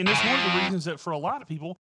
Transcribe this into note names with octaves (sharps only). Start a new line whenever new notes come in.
B2
C#3
A2
F2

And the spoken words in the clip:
And it's one of the reasons that for a lot of people,